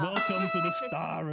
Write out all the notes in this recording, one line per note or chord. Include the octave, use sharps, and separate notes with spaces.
E5 E6